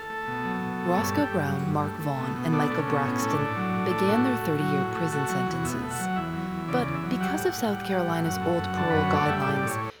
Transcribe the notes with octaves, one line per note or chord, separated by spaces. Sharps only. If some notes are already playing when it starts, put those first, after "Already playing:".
Already playing: A4
A3
B2
F#3
B2
A3
G2 C#5
A4
A3
G4
G2
F#3
G2
A3
A3
B2
B2
A3 D4
A3
C#4
B2
A2 C#4
A3
D4
A2
F#3
A2
A3
A2 F#4
A3
A2
F#3
A2
A3
A3 F#4
F#3
E2
B2 E5
A3
F#5
F#3
E2 E5
F#3
E2
C#3 D5
E2
E5
F#3
G3 F#5
A2
A2
G3
G3
A2
F#2 F#5
A3
F#2
D3 A4
F#2 B4
C#5
A3 D5
G3 E5
D5
A2
D5
A2 C#5